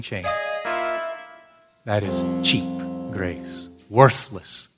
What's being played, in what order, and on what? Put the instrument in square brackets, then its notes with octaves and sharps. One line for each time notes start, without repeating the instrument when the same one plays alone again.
[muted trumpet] G#4 [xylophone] D5 F5 D#6 [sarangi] D#5
[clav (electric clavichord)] A#3 F4 [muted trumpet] E4 [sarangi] E5
[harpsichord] C2 F2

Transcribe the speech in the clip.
change. That is cheap grace, worthless